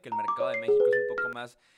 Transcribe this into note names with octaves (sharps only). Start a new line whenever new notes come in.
A#5
D6
C#5
C7
G#4
B4
A6
F6